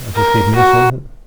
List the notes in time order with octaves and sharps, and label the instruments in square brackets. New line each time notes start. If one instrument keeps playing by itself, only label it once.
[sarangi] A#4
F#4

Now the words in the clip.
Altså skabe mere sundhed,